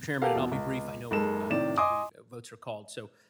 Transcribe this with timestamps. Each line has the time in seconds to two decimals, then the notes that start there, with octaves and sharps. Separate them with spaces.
0.22 G4 A4 A#4 F5 F#5
0.35 E2 B2
0.52 C#2
1.11 F#1 G#3 D#4 A4 E7
1.50 A2 C3 D#3 D5 E7
1.78 D#5 G#5 C6 D6 D#6